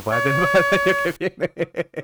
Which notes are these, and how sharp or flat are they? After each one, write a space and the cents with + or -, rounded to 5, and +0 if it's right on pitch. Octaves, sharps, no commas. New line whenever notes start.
C#5 +30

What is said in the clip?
pueda tener para el año que viene.